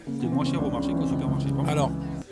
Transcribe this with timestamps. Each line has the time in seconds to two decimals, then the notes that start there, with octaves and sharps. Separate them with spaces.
0.07 C#3 A#3
0.19 B3
0.24 E3
0.32 C4
0.41 C#2 C#4
0.58 C#2 D4
0.76 C#3
0.85 C#4
0.93 E3 C4
1.11 C#2
1.28 C#2
1.45 C#3
1.62 E3
1.79 C#2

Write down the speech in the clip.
c'est moins cher au marché qu'au supermarché. Vraiment. Alors,